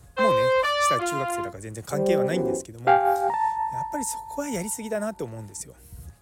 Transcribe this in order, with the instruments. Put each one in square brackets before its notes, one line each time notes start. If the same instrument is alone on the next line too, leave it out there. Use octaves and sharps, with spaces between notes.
[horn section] C5
D5
F4
[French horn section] G3 C5
F#2 E3 B3 F#4 G4 C5
[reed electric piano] G4 F5 G5 G#5
A5 A#5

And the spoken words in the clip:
もうね下中学生だから全然関係はないんですけどもやっぱりそこはやりすぎだなって思うんですよ。